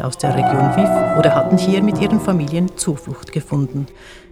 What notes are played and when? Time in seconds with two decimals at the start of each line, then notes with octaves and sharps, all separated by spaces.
0.24 B1 F#5
0.43 F#5
0.49 B1
0.60 F#5
0.72 B1
0.78 E5
0.95 A#1 E5
1.20 A#1
1.45 F#3
1.68 D#3
1.92 D#2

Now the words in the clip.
aus der Region Lviv oder hatten hier mit ihren Familien Zuflucht gefunden.